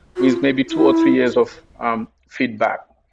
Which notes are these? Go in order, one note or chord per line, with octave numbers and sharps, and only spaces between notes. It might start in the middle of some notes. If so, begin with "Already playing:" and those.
F#4
F4
E4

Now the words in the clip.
with maybe two or three years of um, feedback.